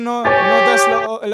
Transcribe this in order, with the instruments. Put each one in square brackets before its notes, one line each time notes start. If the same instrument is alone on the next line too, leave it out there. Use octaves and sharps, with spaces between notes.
[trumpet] G4 [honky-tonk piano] C#5 G#5 A6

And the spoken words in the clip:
no, no das el